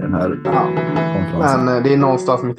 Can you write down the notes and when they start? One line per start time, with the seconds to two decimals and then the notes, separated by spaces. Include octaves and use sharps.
0.02 D3
0.45 F#3
0.52 E3
0.77 E3
0.87 D3
0.96 E3
2.00 F#3